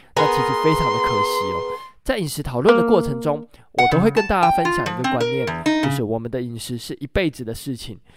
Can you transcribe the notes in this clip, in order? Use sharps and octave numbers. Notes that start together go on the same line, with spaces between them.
B3 G#4 A#4 C6
A#3
F#5
C#3
A5
G5
F4
F3
C4
A#4
E2
D#4
C#3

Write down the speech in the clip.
那其实非常的可惜哦。在饮食讨论的过程中，我都会跟大家分享一个观念，就是我们的饮食是一辈子的事情，